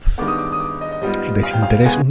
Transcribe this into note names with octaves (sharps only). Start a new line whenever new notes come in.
G2 D#3 G#3 B3 D6
D#6
D6
D#6
D6
D#5
D#5
G#2 G3 B3 F4 D#5
F5
G5
F5
B2 G#3 B3 G#5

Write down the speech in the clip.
pff, Desinterés, un